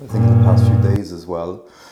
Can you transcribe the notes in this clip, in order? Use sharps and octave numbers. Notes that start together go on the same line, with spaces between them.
G2 A#2